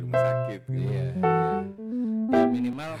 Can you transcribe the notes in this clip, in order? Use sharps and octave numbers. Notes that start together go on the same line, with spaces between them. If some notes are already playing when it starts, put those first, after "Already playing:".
Already playing: B2
C5 E5
C3
F#3
E3 F#4 A4
G3
A3
B3
A3
C4
B3 E4 G4